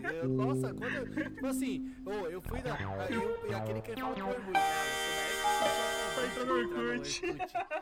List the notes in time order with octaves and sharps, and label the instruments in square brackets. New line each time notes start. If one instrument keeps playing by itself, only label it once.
[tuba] C3
G#1
C4
[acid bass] E1
D3
G2
A#4
A2
C4
G3
[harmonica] A#3 D#4 G4 [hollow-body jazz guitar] G5 [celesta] G6
[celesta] G#5
[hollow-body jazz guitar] D5 E5
[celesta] F4 C6